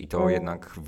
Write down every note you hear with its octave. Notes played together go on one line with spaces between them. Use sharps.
F#3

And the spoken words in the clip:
I to jednak